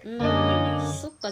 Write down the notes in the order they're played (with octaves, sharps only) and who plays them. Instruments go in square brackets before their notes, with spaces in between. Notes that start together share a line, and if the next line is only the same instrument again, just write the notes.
[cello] F#2 C#4 [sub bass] D3 [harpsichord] A#3 D4 [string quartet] D#5